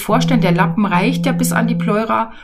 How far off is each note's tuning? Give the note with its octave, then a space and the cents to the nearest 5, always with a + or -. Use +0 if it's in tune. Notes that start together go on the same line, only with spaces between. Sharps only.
E3 +15
F3 -40